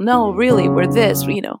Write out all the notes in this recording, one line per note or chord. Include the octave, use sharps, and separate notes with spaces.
E2
C#3 F#3 C#4
E2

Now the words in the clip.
No really we're this you know.